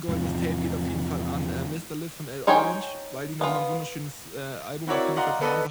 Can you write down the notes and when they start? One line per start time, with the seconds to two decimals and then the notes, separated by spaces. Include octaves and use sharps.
0.08 E2 G#2 C3 F3
2.47 D#4 C5 C#5 G5 G#5
3.41 B3 F4
4.87 C4 E4 F#4 A#4 C#5 D5
5.16 D5 D#5 F5 F#5 A#5 C6
5.41 B3 A4 B4 D5 D#5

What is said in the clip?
goldenes Tape geht auf jeden Fall an äh, Mr. Live von L Orange, weil die nochmal ein wunderschönes äh, Album abgeliefert haben. Da